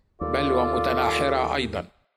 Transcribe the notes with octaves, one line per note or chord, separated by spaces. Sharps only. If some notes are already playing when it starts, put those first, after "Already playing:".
D#2 F4 A4 D5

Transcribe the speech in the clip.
بل ومتناحرة أيضا.